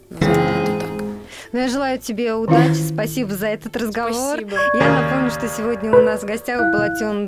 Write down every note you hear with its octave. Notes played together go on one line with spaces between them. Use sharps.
F#1 C#2 E3 G#3 C4 G#4
G#2
D#3 E3 C#4 E4 F4 F5
D5 C#6 G#6
D#2 C#3 A#3
B4
E4 F5 F#6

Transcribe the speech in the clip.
назовем это так. Ну, я желаю тебе удачи, спасибо за этот разговор. Спасибо. Я напомню, что сегодня у нас в гостях была Тиона